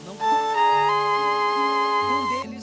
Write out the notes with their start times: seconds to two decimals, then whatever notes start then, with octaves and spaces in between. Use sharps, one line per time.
0.21 A4 A5
0.55 G#4 A#5
0.89 C6